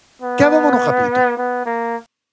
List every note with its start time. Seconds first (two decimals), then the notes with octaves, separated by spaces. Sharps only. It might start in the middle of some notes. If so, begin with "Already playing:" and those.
0.22 B3
1.37 B3
1.66 A#3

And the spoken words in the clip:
che avevano capito?